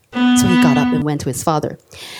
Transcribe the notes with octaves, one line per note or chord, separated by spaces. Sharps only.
B3
B3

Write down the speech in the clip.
So he got up and went to his father.